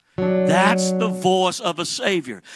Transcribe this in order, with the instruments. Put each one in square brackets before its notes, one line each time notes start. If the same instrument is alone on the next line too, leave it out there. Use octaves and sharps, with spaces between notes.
[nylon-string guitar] F#3 D4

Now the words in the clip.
That's the voice of a Savior.